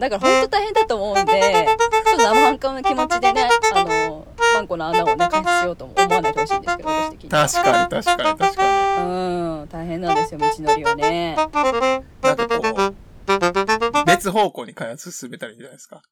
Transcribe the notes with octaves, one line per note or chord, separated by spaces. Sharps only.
C4
A4
G4
A4
A#4
A4
A4
A#4
A4
A4
A#4
A4
G4
D#4
F4
G4
A4
A#4
A4
G4
A4
A#4
A4
A4
F4
D#4
F4
G4
A4
A4
A4
G4
F4
D#4
F4
G4
F4
F4
D#4
G4
G4
G4
A4
A4
A4
A#4
A4
D#4
D4
C4
A#3
C4
C4
A#3
A#3
A3
G3
G3
F3
G3
A3
A#3
D4
F4